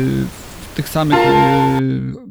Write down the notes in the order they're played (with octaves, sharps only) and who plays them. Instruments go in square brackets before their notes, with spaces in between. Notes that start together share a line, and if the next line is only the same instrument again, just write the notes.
[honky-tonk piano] F4 A5 [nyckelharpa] A#4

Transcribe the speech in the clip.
w tych samych, yy,